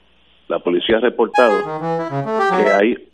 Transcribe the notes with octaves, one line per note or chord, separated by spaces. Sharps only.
G#5
G#4
D#3
E3
E4
C#3
A3
G4
F#3
E5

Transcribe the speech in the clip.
La policía ha reportado que hay